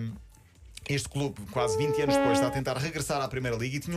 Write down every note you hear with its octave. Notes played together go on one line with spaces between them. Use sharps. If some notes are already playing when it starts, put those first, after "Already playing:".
A4
C#4